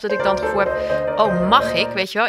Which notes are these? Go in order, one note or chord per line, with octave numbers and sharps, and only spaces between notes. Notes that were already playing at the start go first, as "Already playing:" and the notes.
C5
D2 A#4 D5
A4 C5
D2
C5 D#5
D3 C5 D#5
A#4 D5
D2 C5 D#5
A#4 D5
A#2 C5 D#5
A#4 D5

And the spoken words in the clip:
dat ik dan het gevoel heb, oh, mag ik? Weet je wel?